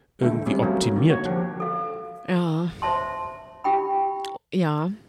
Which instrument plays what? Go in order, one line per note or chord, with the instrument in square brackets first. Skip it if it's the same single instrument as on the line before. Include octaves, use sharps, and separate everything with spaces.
[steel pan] D3 G#3 A3 E4
G3 C4 C#4
F#3 A3 F4 A#4
D3 D#3 A#3
F#4 C#5
F3 G4
[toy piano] A4 F5
C5 E5 A5 C6
E4 G4 G5 B5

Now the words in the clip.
irgendwie optimiert. Ja. Ja,